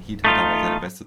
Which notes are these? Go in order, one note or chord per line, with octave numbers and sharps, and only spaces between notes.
A3 D#4 F4